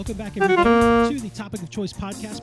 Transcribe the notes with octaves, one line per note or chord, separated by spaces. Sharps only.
G4
F#4
F4
A#3